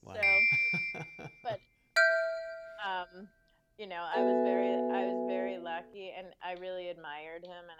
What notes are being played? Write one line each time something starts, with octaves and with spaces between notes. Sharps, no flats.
C7 D7
E5 F6 G6 D7
B3 F#4 A4 B4 E5 G#5